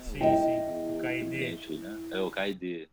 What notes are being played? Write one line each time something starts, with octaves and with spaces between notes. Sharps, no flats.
E4 D#5 G5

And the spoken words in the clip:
Sim, o, sim. O, o KID. Né? É o KID.